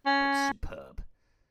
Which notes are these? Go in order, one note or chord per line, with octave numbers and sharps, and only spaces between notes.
C#4